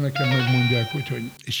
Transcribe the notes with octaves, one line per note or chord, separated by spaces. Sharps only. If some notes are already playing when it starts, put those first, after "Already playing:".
F5
C#5
A#4
F#4
G5